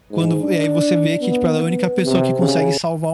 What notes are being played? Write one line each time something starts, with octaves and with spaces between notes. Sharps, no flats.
G#2
D4
B3
B3
C3
C#3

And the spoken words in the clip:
Quando, e aí você vê que tipo, ela é a única pessoa que consegue salvar